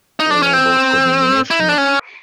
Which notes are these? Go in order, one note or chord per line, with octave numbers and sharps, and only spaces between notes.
D#4
D4
C#4
C4
E4
D#4
D4
C#4